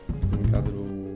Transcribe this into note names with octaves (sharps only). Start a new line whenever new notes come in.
D3
G2
G2
A2
C3
C3